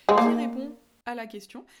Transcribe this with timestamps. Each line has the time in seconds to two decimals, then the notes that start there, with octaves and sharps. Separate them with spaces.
0.09 G#3
0.18 A#3